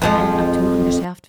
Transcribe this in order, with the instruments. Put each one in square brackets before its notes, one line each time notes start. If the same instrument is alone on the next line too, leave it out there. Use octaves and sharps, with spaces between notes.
[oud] F2 F3 G#3